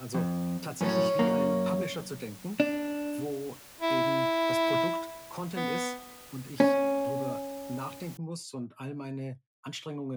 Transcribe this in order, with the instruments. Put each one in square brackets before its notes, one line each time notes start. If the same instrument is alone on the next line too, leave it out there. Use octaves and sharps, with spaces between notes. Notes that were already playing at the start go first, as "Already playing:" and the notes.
[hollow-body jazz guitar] F2
[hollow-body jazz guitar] F#2 A2 [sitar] C#4
[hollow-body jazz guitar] F#2 A#3
D4
[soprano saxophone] E4
B3
[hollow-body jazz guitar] C#4